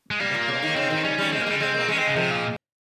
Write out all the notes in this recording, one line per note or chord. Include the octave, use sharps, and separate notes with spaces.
G#3
G3 A#3
A#2
C#3
D#3
C#3 C4
D#3
G3 C#4
G3
G#3 C4
A#3
G3 G#3
G#3 C4
A#3
G#3 C#4
C4
C#3
C3 F3
A#2